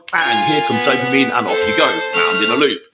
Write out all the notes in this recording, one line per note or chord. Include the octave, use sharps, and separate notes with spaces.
F4 G#5
B3
A4 C5
A3 F6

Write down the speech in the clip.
Bang, here comes dopamine, and off you go, round in a loop.